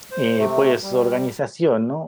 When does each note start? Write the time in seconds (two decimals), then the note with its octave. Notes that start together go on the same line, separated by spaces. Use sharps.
0.11 C5
0.38 C3 A3
0.83 G3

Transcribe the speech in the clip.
eh, pues organización, ¿no?